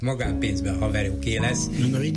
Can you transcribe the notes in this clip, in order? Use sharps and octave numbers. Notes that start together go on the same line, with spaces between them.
C#2 C#3 G#3 C#4
G#2 D#3 F#3 A#3